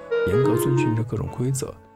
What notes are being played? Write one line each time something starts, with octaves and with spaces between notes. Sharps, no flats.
A#4
G#4
D#4
F4
D#4